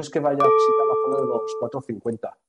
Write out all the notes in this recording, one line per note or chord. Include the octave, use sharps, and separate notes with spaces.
A4 D6